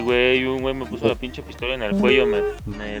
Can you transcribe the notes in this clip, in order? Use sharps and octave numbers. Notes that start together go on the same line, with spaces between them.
G3
G#3
G#4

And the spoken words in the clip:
güey, un güey me puso la pinche pistola en el cuello, me, me,